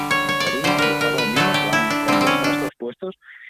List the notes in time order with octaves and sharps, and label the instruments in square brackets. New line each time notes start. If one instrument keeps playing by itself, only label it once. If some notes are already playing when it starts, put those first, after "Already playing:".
Already playing: [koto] D3 G3
C#5
C#5
D5
C#5
D3 G3 C5
A#4 B4
A#4
B4
D3 F#3 A3 A4
G4
E4
D4
D3 G3 C4
C4
C#4
D4